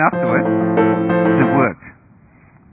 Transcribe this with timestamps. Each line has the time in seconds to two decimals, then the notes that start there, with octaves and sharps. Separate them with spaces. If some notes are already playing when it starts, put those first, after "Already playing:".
0.12 F3 C5
0.29 A2
0.45 A2
0.61 F3
0.77 A2 A4
0.93 A2
1.09 F3 C5
1.25 A2
1.41 F3 C5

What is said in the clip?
up to it, and it worked.